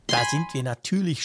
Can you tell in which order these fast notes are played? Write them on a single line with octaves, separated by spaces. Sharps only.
C6 G#5 B5